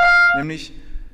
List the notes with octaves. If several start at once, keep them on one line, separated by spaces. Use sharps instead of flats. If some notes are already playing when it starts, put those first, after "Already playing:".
Already playing: F5